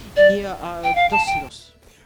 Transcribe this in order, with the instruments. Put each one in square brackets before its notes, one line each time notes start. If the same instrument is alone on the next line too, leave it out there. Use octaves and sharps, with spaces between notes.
[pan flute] D5
G5
F5
A5
G5